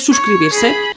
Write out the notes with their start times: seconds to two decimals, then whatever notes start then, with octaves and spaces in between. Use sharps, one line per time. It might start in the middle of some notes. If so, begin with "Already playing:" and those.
0.11 C#5
0.52 G#4 B5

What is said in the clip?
suscribirse.